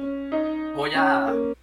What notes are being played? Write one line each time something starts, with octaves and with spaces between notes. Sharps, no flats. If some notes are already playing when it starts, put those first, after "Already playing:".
Already playing: C#4
D#4
C#4
A#3